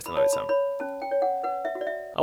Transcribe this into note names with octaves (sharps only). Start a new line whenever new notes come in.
B5
C#5 A5
B5
C#5 B5
C#4 A5
G5
C#5
F#5
B4 F#5
E5
F#4
D5
E5